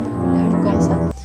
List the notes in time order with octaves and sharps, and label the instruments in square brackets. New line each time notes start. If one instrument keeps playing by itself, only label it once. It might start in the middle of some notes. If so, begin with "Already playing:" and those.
Already playing: [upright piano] G2 A#2
[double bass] F2
[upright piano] A2
G2
A2
[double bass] E2 [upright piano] G2 A#2